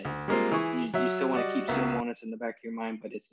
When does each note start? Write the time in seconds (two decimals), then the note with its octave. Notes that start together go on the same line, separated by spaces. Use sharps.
0.05 D2
0.28 G3 G#3 A#3 C4 F4
0.51 E3 E4 G#4 C#6
0.94 F#3 E5
1.34 G3 F#4 D5 D#5
1.68 C#2 A#3 B3 E5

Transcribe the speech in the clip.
You, you still want to keep pseudomonas in the back of your mind, but it's